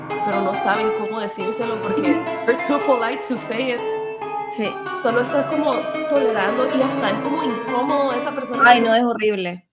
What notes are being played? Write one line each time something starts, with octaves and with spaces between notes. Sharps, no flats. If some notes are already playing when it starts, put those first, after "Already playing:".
Already playing: F2 C3 D#3 G#3
G#4 G#5
F4 F5
G4 G5
A4 A5
A4 A5
A#2 F#3 A3 A#4 A#5
A4 A5
F4 F5
E4 E5
E4 E5
F4 F5
A4 A5
G#4 G#5
D#3 G3 C4 E4
A4 A5
G#4 G#5
G4 G5
F#4 F#5
C#3 E3 G3 C4
E4 E5
D#4 D#5
D5
D#4 D#5
D#4 D#5
A3 A4
G4
G#3 G#4
C#4 C#5
D#4 D#5
D4 D5
C#3 E3 A3 C#4 C#5
C#5
C4 C5
A#4
A4
A#3 A#4
C4 C5
C#4 C#5
D4 D5
D3 F3 A3 C#4 C#5
C4 C5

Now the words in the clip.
pero no saben cómo decírselo porque you're too polite to say it. Sí. Solo estás como tolerando y hasta es como incómodo esa persona. Ay, no, es horrible.